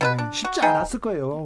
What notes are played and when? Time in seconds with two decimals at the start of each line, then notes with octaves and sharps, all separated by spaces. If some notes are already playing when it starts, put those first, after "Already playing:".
0.01 B2 E4 B4
0.19 D4
0.44 F#4
0.62 B3 D#4 G#4 G5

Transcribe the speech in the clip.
네. 쉽지 않았을 거예요.